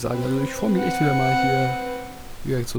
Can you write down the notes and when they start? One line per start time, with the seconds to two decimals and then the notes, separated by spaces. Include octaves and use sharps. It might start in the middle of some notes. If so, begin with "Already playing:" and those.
0.12 C4 B4
0.79 F#5